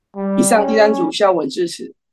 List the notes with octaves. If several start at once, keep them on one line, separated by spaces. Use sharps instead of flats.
G3
C#4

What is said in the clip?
以上第三组下文至此，